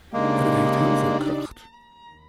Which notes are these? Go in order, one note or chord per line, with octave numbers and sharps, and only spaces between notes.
C#3 G#3 A#3 D4 D#4 G4 D5